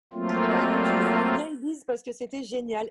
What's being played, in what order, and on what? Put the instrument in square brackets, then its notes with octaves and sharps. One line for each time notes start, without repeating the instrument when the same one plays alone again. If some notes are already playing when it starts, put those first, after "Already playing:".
[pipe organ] F#3 A3 A#3 C4 F4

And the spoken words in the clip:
Eh bah, écoute, je euh... bien Elise parce que c'était génial.